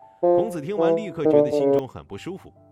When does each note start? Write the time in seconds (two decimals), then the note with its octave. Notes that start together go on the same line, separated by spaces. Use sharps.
0.23 F3
0.78 E3
1.25 D#3
1.32 D3
1.52 D3
1.59 C#3